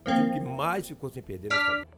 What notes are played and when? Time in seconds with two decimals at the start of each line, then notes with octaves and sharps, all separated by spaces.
0.06 F3 A#3 C4
1.50 D4 D6 F6 B6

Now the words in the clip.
o time que mais ficou sem perder no estadual.